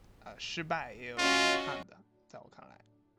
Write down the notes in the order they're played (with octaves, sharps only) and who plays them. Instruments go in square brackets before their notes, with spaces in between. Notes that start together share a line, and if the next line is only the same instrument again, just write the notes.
[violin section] C#4 F#4 D#5 [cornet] F4